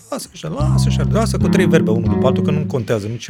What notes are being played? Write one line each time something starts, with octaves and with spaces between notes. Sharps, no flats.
C2
G#2 F3
G#2 F#3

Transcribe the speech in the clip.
Lasă așa, lasă așa, lasă cu trei verbe unul după altul, că nu contează nici